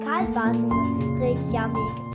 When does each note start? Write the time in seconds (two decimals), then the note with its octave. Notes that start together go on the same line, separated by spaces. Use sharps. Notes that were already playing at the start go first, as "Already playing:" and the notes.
Already playing: A3
0.20 A#3
0.45 A#2
0.71 F#2 C6
0.98 C#3
1.24 F2
1.50 A#3
1.75 A#2 C6